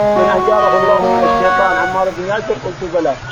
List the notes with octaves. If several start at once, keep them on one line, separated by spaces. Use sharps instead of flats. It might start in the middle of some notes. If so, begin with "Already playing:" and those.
Already playing: G#3
F#4
F#4
D#5
F#3
A#3
C#5
F#5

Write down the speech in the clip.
من أجاره الله من الشيطان عمار بن ياسر قلت بلى